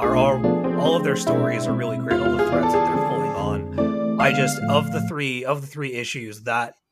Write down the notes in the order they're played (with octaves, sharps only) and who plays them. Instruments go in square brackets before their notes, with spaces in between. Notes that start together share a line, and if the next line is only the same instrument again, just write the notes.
[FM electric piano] B1 B2 A3 D4 F4 [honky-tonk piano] G#4
[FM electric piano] F3 B3 F4 A4 [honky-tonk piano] D4
[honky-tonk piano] C4
[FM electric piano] F3 A3 D4 G#4 [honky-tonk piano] C4
[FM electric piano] B2 G#3 D4 G#4 D5 [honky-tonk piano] E4
[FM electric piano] B2 G#3 C4
[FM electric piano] E2 C3 G#3 B3 [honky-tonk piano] F4
[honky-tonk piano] F4
G#4
[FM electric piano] E3 B3 E4 [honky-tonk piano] D5
[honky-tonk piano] A4
G#4
[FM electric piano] D3 F3 G#3 C4
F2 D3 G#3 C4 G#4
[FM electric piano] E3 A3 C4 E4 [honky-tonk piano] D5
[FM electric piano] D3 G#3 B3 [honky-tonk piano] F5
[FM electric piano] A2 F3 A3